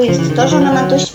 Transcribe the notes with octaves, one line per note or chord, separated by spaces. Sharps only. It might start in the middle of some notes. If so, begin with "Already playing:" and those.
C#3 F3
E3
D#3
E3
F3
F#3
D3 F#3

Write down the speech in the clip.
jest to, że ona ma dość